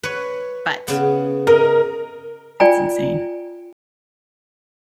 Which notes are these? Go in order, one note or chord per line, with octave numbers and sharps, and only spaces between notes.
B4 C#5
C#3 B3
A#4 D#5
F4 D5 G5 G#5 A#5